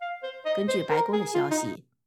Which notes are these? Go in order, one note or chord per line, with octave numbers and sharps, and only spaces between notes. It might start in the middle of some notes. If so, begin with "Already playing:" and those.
F5
C5
D#5
C5
A#4
G#4
F4
D#4